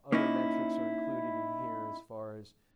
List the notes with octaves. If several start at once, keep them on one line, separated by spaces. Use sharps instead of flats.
A#3 C#4 D#4 E4